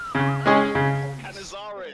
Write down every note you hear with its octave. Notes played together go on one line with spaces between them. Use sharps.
C#3
G#3 C#4 G#4
C#3